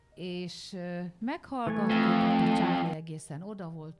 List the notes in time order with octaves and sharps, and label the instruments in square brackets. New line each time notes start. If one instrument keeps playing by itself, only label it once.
[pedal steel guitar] E3 A3 G#5
[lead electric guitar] F2